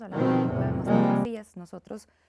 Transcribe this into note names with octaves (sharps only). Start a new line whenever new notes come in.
B2 D#3 F3 C4
F1 E2 A2 C3
C3 D#3 F3 G3 G#3 A#3